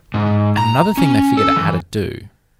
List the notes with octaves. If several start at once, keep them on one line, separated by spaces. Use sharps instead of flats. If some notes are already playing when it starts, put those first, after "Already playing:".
G#2
A#5
C#4
A4
E3